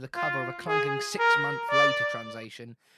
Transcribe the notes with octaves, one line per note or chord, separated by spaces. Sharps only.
F4
G#4
A#4
D5